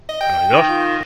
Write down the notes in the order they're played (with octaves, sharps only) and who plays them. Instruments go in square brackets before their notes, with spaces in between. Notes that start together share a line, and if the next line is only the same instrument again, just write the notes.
[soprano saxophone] D#5
G5
[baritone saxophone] D#3
[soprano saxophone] F4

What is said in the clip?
A Lori 2,